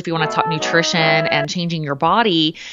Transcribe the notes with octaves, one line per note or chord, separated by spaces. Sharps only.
B2 A3 A4
G#2 F#3 B3 D#4
C#3 E3 G#3 E4